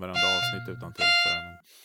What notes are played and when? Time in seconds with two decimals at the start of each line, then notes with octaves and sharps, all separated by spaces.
0.15 F5
0.99 F5